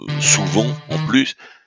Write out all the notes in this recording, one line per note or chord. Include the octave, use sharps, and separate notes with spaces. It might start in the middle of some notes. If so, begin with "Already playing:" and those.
D3
D3
D#3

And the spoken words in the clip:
souvent en plus.